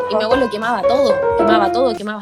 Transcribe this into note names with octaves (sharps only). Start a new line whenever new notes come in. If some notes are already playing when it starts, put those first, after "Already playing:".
Already playing: B4
C5
C#5
C#5
C5
A#4
E4
F4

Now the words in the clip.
Sí, y mi abuelo quemaba todo, quemaba todo, quemaba